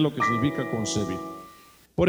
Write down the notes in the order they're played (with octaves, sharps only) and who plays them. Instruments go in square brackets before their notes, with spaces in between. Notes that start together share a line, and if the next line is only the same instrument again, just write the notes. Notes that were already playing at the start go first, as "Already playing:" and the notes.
[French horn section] F#2 E3 [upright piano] D6 A#6 B6